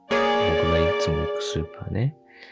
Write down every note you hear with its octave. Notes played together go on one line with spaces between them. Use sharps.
A#3 G#4 C#5 D5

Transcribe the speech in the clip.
僕がいつも行くスーパーね。